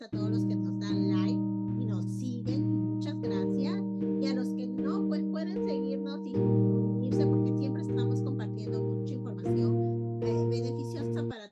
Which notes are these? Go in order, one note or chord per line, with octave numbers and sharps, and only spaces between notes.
A#2 G3 D#4
A#2 G3 D#4
A#2 G3 D#4
A#2 G3 D#4
G3 D#4 A#4
G3 D#4 A#4
G3 D#4 A#4
G3 D#4 A#4
A#2 G3 D#4 G4 A#4
A#2 G3 D#4 G4 A#4
A#2 G3 D#4 G4 A#4
A#2 G3 D#4 G4 A#4
A#2 A#3 F4 A#4
A#2 A#3 F4 A#4
A#2 A#3 F4 A#4